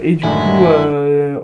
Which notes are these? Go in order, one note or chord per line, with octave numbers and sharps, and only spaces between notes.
F#2 A2 D3 D#3 F#3 G#3 E4 G#5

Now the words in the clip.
et du coup, euh,